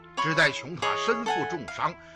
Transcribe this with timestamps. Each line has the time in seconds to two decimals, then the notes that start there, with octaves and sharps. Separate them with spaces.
0.17 C#5 B5 C#6
0.82 G#4 C#5 D#5
1.26 A4 F#5 G#5
1.68 F5